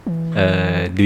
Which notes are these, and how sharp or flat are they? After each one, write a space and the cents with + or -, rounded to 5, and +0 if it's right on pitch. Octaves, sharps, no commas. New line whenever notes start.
E3 +0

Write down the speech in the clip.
Eh, do